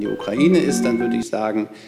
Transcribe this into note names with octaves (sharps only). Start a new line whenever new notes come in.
B4
B4
F#3
F#4
A#3
F4
A#3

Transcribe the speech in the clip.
die Ukraine ist, dann würde ich sagen,